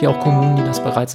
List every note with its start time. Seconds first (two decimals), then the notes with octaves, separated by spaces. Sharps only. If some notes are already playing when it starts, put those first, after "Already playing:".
Already playing: E4
0.08 B3
0.25 G3
0.42 G3
0.58 E4
0.75 B3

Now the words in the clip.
ja auch Kommunen, die das bereits